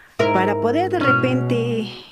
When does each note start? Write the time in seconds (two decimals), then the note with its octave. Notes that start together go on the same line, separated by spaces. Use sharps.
0.19 G#2 E4 A#4
1.01 B2 G#3 C#4 C#5